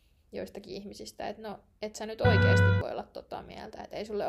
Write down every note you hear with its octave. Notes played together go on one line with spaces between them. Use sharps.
G2 F3 A#3 B4